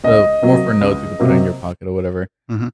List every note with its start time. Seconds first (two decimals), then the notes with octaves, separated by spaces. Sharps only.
0.04 C#2 D#5
0.42 C3 F#3 A#3
0.81 C#2
1.20 C3 F#3 A#3